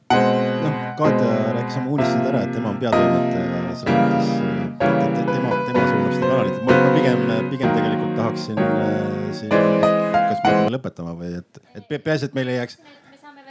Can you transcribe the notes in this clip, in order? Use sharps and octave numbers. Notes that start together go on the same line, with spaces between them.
B2 G#3 C4 F#5
B2 G#3 C4
C3 F3 A#3 E5
C3 F3 A#3 D#5
C#3 E3 G3 A#3
C#3 E3 G3 A#3 C#5
B4
B4
C#3 F#3 B3 B4
C5
C#3 F#3 B3 C5
D#3 F#3 A#3
D#3 F#3 A#3 C#5
E3 G#3 C4 D5
D#5
F5
E3 G#3 C4 F#5